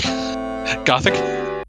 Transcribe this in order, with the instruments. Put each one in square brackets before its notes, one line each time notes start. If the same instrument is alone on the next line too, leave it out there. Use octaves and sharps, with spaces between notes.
[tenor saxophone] A2 [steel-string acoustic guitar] C4
[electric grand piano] D2 B4 [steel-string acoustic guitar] B3 C4 [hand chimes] F#4 G4 D5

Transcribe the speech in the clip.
Gothic,